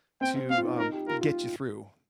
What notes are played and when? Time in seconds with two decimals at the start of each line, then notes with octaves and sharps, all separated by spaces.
0.21 C4 G5
0.36 C4
0.50 C4 F5
0.57 F4
0.64 D#4
0.79 D#4 A#4
0.92 G4
1.07 F4 A#4
1.21 F4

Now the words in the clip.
to um, get you through